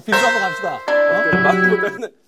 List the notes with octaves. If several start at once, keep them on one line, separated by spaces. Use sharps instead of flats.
A#4 C5 E5 G6
D4 E4
F#3 G4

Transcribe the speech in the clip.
빕스 한번 갑시다. 어? 웃겨서 말을 못하는.